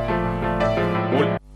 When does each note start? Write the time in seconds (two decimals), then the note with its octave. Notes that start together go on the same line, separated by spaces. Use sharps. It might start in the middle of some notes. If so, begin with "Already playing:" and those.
Already playing: A#2 D5 E5
0.08 F3 A3
0.25 A#2
0.42 F3 A3
0.60 A2 D5 E5
0.77 F3 G#3
0.95 A2
1.12 F3 G#3